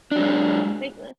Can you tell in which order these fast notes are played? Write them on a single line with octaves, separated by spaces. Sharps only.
D4 F#3 G#3